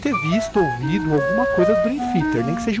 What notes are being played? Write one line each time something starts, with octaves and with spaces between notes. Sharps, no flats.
D6
E5
G#5
D#4
C#5
D#5
B3
D#4
A#3